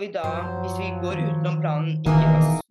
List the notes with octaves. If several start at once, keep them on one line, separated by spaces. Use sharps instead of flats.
F#2 F3 F#3 C5
D#3
D1 B2 D#3 E3 A#3 G#4 B5